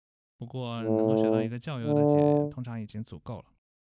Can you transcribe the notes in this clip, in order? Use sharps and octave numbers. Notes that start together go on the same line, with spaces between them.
A2
D3